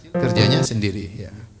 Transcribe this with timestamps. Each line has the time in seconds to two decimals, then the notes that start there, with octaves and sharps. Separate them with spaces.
0.14 F3
0.37 C3